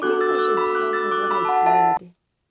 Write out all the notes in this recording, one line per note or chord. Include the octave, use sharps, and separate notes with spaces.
B3 D4 F#4 A4 D6 F#6
E6 A6
E6
D6 F#6
B5 E6
D6 F#6
E6 A6
D6 F#6
F#6
B5 E6
A5
F#5 B5
E5 A5